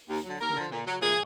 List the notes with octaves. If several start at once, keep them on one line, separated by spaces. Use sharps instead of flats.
D#2
D3 F#3
D#2 A#4
D3 F3
A#2
F#3
A#2 G#4